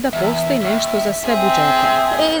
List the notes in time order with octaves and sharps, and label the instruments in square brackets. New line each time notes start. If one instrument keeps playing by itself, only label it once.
[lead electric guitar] E2 [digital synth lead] E5
[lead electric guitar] D#2
[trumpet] C4 [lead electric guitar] G#4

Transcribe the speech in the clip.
da postoji nešto za sve budžete. It